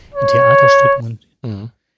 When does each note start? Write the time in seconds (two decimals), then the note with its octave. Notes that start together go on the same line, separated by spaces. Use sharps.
0.15 C#5